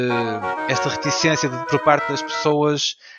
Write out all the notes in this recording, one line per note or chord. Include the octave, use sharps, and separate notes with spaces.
C#4 F#4 A#4
A#3
C#4 F#4 A#4
D#4
F#4 A#4 C#5
D#4
F#4 A#4 C#5
E4
B4 D#5
E4
B4 D#5
D#4
A#4 E5
D#4
A#4 E5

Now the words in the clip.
esta reticência de, por parte das pessoas